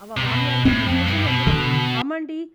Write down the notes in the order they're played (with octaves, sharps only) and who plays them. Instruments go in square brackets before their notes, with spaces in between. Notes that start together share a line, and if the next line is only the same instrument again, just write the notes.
[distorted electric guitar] C3
B2
[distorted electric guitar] A2 [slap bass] C4
[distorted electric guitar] F2
G2
B2
[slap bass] D3